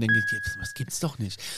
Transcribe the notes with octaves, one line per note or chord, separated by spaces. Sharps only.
G#6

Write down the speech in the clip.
denke, was gibt's doch nicht.